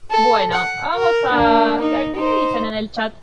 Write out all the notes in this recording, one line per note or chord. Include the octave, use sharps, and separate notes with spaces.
A4
F#5
A#4
A#3 D4
D#4
D#4 C5